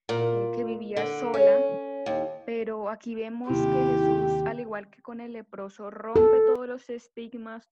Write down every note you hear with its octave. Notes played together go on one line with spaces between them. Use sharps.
A#2
D3
C#4
D#2
D#2 C3 E4 G4
A4